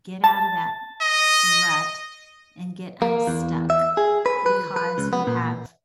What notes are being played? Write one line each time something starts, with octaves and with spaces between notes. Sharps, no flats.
A5
D#5
A#3
E2
E5
G#4
B4
B4
B4
C#2
B3
A#2